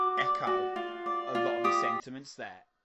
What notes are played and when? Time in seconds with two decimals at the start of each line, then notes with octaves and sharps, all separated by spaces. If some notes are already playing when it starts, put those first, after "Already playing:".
Already playing: F#4 D6
0.17 D5
0.47 F#4
0.76 F4
1.06 D5
1.35 F4
1.64 G4 D#6